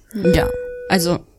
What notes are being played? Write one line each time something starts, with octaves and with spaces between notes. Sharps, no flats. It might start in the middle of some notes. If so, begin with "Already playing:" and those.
B4